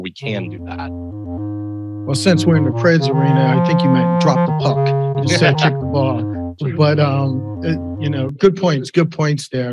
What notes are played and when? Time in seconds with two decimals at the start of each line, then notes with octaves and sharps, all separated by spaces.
0.22 C#3
0.31 A#2
0.45 G#2
0.58 F2
1.12 G#2
1.25 F2
1.38 G#2
2.33 G#2
2.53 G#2
2.73 A#2
2.99 C#3
3.13 D#3
3.53 F3
4.34 F3
4.48 D#3
4.60 C#3
4.74 C#3
5.14 C#3
5.24 G#2
5.35 A#2
5.45 C#3
5.54 D#3
5.68 C#3
5.81 F2
5.95 G#2
6.35 F2
6.62 G#2
7.56 F2
7.96 G#2